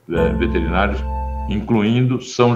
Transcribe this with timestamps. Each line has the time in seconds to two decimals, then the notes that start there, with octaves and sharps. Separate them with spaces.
0.14 C2 F2 A3 C5 A5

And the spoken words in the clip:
eh, veterinários, incluindo São